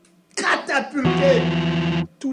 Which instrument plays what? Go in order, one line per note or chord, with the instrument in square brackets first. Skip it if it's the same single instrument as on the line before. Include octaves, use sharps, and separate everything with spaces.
[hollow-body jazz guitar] E2 F#4 [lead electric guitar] E3 F3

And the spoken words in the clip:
catapulter tous